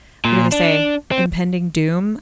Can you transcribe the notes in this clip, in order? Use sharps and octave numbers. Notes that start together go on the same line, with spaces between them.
A#2
D4
C4